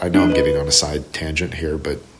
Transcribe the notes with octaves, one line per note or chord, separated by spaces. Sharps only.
D4
D#5
B4